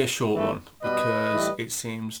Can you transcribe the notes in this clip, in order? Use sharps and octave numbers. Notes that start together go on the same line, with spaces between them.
G2 E3 A3
B2 G3 B4 D#5
A2 E3 G3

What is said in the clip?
a short one because it seems